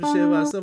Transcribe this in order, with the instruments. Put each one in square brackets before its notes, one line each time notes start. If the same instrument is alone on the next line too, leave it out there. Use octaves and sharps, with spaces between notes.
[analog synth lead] D4